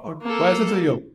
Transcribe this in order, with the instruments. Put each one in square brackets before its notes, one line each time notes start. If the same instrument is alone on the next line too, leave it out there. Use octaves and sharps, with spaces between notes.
[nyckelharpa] A#3 A4